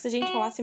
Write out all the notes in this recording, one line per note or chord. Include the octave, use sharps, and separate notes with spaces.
F#4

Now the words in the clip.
se a gente falasse